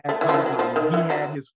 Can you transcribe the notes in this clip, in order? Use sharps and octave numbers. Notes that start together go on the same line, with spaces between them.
A3
E3
F3
E3
F#3
F3
D#3
E3
F#3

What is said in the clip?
at Comic Con and he had his